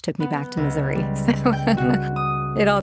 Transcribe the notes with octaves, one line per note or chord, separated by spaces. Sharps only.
B3
C#2
G3
G5
F#4
D#6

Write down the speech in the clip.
took me back to Missouri. So it all